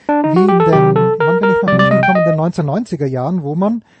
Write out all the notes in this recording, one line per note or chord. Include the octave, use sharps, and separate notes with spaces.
D4
D#4
F#4
G4
A4
C3 F#3 G4
A4
A#4
A#4
C3 G3 D5
D5
D#5
G5
D#5